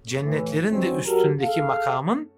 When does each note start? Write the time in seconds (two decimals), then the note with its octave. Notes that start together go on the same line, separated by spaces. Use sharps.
0.24 A2 E3
0.70 D3 E3 F#3 C4 C#4 D#4
1.05 F#3 F#4 G4 A4 A#4
1.41 G#4 A4 F5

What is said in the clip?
cennetlerin de üstündeki makamın